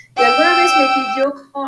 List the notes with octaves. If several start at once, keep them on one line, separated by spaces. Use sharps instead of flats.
G5 E6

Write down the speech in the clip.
Y alguna vez me pidió,